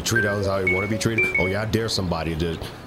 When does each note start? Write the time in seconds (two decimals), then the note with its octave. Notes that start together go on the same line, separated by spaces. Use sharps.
0.16 G4 G6
0.41 B4 D5
0.67 F#4 C#7
0.92 C#5
1.18 F#4 D7
1.35 C#7
1.43 C#5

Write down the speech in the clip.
Treat others how you want to be treated? Oh, yeah, I dare somebody to,